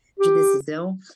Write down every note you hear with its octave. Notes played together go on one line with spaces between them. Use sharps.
G4